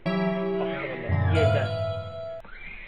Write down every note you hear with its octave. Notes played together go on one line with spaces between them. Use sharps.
E3 F#3 E4 G4 C#5 E5
F#2 A#2 D3 E3
G#2 B4 E5 F5 F6
E5